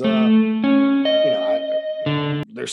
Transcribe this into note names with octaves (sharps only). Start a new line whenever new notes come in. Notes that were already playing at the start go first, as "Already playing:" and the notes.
A3
C#4
D#5
D3